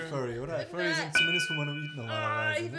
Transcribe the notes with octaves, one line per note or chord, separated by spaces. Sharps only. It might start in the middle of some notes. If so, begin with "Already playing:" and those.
F#6 D7 D#7 F#7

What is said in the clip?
Furry, oder? Furry sind zumindest humanoid Ah, normalerweise. ich ne?